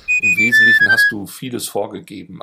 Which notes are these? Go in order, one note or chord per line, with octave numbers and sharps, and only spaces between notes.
D#7
D#7
D7
A6
G#6
G6
G#6